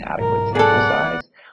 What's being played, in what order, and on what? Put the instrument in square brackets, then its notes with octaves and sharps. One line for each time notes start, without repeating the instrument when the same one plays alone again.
[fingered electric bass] G#2 B2 F#3 [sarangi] A#4
[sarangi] B3 [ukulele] G#4 A4 [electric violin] D5 F#5